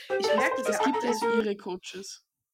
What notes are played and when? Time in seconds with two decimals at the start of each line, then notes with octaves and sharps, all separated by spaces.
0.09 G4 C5
0.24 A4 D5
0.38 C5
0.51 C5
0.65 A#4 D#5
0.79 A4 A5
0.93 A4 A#5
1.07 A4 A5
1.22 A#4 A#5